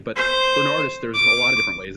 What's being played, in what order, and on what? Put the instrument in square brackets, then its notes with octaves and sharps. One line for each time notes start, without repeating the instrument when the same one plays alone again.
[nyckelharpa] C5
D6